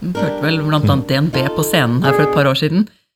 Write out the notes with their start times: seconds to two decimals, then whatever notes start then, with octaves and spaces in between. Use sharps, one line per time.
0.15 G3 D4 A#4
1.33 D#4 F4 A4
2.03 B2 D3 G#4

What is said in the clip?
hørte vel bl.a. Mm. DNB på scenen her for et par år siden,